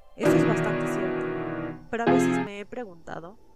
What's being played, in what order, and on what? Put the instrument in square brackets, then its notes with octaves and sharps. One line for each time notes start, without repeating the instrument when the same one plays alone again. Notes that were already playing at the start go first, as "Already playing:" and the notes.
[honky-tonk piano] B2 D#3 E3 F#3 D4 D#4
C3 F3 F4 G#4